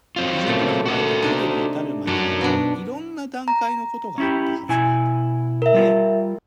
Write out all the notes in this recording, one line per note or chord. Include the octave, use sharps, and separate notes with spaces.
F#3 C4 F4
A#2 C#3 A3
F#4 A4
C3 D4 D#4
F#2 F#3 D4 D#4
B2 B3 D4
A#5
C#4 E4 G4
B2 E4 G#5
A#4 E5
G3 F4